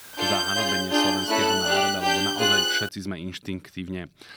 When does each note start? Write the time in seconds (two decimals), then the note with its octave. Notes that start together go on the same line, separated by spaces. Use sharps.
0.17 D4 F4 A4 G6
0.54 C#4 F4 G#4
0.91 D4 F4 G#4 G6
1.28 A3 C#4 E4 A4 F#6
1.65 D4
1.70 G4
2.03 D4 G4 G6
2.39 C4 F4 G#4 F#6